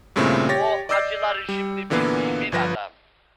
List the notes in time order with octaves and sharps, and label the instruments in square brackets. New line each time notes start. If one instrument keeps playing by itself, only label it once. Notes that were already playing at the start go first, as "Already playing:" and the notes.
[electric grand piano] G2 A#2 C#3 A3 C4 E4
G4 C#5 A6 A#6
D5 D#5 D6 E6 G6 C7
G3
A#2 D3 E3 A#3 B3
G1 F3 B4 A#6